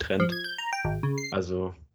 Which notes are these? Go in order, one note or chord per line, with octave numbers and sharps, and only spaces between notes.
F3
G#6
G6
A#5
G5
G#1
C#3
C7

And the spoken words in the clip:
trennt. Also